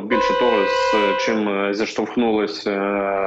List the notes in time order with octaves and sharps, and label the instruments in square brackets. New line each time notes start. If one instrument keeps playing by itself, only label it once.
[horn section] B4 C5